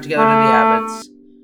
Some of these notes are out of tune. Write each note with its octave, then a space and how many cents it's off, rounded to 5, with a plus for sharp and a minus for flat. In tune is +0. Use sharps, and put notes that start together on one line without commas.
A3 +20